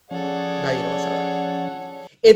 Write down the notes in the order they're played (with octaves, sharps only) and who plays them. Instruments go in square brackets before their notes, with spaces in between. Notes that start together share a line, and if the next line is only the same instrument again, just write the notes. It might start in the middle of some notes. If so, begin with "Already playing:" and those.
[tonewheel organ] F3 C#4 [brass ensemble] G#4 D5 [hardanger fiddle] A4 C#5 [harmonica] F#5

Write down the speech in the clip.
Nadie lo va a saber. El